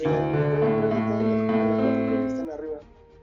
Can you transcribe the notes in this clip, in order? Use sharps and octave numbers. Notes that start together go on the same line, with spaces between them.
D2
D3
A2
A2
A3
A2
C4
C4